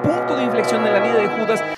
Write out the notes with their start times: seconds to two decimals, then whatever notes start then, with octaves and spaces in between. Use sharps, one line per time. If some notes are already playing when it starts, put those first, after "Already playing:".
Already playing: C#2 B2
0.50 E4
1.20 G#2 D#3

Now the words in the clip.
punto de inflexión en la vida de Judas